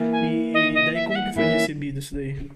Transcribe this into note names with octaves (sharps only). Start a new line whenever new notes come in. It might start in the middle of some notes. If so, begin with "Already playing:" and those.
Already playing: E3 A#3 E4
G#5
D#5
D#5
E5
E5
F#5
E3 A#3 C#4 E4 E5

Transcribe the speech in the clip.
E daí como que foi recebido isso daí?